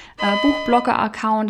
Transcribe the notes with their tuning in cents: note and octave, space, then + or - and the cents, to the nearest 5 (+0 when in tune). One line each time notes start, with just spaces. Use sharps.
D#5 +0 B5 +30